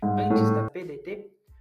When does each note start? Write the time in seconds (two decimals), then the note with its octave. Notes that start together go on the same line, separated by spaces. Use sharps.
0.02 G#2
0.30 A2